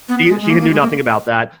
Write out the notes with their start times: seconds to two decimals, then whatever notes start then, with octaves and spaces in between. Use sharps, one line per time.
0.09 B3
0.29 G#3
0.42 G#3
0.50 A#3
0.61 A#3
0.71 G#3
0.81 A#3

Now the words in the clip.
she she knew nothing about that.